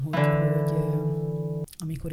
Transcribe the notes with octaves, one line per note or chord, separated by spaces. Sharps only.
D3 E3